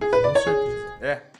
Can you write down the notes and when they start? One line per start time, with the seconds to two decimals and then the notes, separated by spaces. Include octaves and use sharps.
0.01 G#4
0.13 B4
0.24 D5
0.35 C#5
0.47 G#4